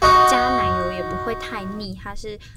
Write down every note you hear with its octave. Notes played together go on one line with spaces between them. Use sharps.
D#4 F#4